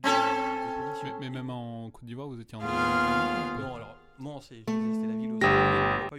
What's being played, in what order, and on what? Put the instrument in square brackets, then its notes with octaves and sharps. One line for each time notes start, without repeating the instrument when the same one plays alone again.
[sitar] C4 C#4 A4
[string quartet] D#2 B3 F4 G#4 F5 F6
[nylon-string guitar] A3
[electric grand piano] G1 A#6 [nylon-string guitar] G4